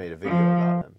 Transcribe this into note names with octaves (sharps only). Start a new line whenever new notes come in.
F3